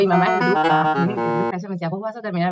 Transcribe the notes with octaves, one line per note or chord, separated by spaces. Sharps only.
F#3
F#3
B3
D#3
E3
D#3
D#3
C#3
B2
A#2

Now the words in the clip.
Y mamá es bruja, miren que es bruja, ella me decía, vos vas a terminar